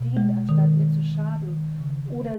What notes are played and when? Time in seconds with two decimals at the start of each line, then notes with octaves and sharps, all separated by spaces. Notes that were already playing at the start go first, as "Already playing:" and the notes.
Already playing: B2
0.17 G#3
0.49 D#3
0.82 D#3
1.14 D#3
1.48 D#3
1.80 C#3